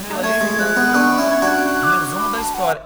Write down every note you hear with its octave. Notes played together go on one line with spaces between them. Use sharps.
A3 G#6
G#3
G#3 F#6
G#3 B3
B3 D4 C#6
B5
C#4 E4
G#6
D4 F#4
F#6
F#6
D6
B5
A5
F#5